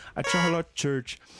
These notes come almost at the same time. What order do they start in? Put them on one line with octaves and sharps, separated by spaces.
C#5 A#4 B5